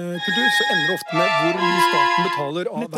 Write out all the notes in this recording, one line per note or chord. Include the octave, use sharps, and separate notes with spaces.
G#5 G#6 A#6
E5 F5 A5 D6
F4 A5 B5 G#6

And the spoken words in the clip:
kultur, så ender det ofte med hvor mye staten betaler av Nettopp.